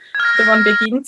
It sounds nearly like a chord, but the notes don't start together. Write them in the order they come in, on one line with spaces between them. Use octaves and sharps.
G#6 F6 A#6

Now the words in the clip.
Oder wann beginnt